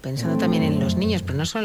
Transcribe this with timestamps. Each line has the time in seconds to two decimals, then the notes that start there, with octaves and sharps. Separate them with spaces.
0.17 A#2 D3 F#3 A3 C4
0.62 F#2
0.83 F2
1.04 F#2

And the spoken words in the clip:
pensando también en los niños, pero no solo